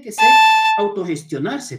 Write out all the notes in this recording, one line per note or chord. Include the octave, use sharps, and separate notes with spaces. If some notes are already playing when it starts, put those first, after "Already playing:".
A5